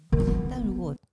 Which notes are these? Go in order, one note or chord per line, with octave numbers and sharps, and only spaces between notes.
D#3
C#4
B3